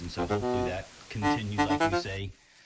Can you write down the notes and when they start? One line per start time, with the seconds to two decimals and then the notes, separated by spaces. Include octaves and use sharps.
0.18 F2
0.30 G#2
0.42 B2
1.23 D3
1.58 D3
1.69 D3
1.80 E3
1.92 F3